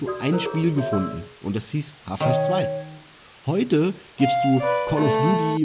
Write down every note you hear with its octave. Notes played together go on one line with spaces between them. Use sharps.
F#4 D5 D#6
E4 A#4 C5
G#4 C#5 A#5 C#6
F#4 C#5 E5
G#4 D5 C6 E6
D#3 C#5
F5
B4 D5
A3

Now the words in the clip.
du ein Spiel gefunden und das hieß Half-Life 2. Heute gibst du Call of Duty